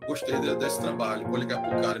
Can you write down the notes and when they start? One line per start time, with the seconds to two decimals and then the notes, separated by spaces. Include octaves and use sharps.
0.02 D#5
0.12 C#5
0.22 C5
0.32 A#2 G4 A#4
0.36 F3
0.47 G#4 C5
0.63 A#4 C#5
0.78 A#2 F3
1.25 A#2 F3
1.56 G5
1.64 F5
1.71 A#2 F3 C5 D#5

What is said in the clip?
gostei de, desse trabalho, vou ligar para o cara.